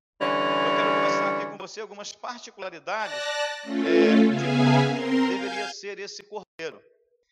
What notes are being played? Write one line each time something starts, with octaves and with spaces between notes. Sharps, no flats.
D3 E3 G3 C#4
D5 A5 F#6 A#6
A3 C#4 F4 A4
C#3 B3 G#4 E5 F5 G#5
C4 A#4 A#5 C6
F5 G#5 G6